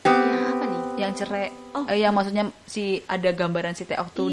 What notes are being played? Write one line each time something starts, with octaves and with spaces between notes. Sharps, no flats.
B3 C4 G4